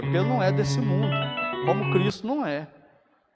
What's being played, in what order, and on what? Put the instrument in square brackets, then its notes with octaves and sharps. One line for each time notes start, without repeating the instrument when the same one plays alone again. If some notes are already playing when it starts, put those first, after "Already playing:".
[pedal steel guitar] C#3
D4
C#3
C#3
C#3
D4
E5
B3 F#5
B3 E5
F#4
C#3 G4
C#3 F#4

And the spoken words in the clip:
Porque ele não é desse mundo, como Cristo não é.